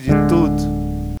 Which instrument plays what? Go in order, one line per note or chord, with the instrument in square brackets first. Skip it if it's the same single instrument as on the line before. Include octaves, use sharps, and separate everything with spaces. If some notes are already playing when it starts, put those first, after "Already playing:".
[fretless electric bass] D1 D3 G#3